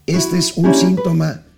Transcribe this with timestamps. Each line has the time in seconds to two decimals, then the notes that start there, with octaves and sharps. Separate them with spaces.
0.14 E4 F#4
0.64 A#3 C#4 D4 E4 G4 G#4
0.97 B4